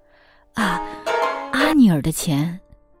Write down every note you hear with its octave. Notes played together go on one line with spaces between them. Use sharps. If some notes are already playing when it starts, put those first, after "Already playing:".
G#3 D#4
G#3 A4 A#4 E5
C#4 C6
D3 C4 D#4 D5